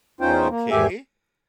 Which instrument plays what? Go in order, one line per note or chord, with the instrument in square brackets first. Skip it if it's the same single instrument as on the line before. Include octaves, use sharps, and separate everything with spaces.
[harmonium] E2 C#4 D#4 F4 C5 G5
A#3
E2 G#2 D#3 G4 E5 G#5